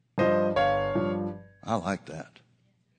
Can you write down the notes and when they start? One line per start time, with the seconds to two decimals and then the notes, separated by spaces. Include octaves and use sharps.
0.18 G2 F3 C5 D#5
0.56 G1 C#5 F5
0.95 G2 F3